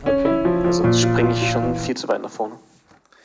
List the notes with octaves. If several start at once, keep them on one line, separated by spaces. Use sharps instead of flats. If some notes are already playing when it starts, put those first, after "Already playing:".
C#4
E4
F3
F3
A#2
F4
F4
F4
E3